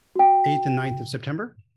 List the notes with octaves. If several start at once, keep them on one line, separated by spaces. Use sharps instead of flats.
F#4 G5